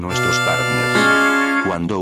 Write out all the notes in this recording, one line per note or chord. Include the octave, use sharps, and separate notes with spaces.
B2 D5 F5 A5
G#3 C#4 F4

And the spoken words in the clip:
nuestros partners. Cuando